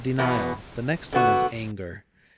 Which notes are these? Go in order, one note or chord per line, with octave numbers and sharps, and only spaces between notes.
E2 B2 B3
D3 B3 F#4